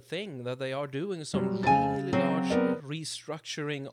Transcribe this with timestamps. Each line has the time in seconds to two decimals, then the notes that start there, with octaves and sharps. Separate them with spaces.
1.34 F#3 G3
1.63 F2 C#3 G#5 A6
2.13 F#3 C4 G#4
2.50 B3 A#4 D5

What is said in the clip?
thing that they are doing some really large uh, restructuring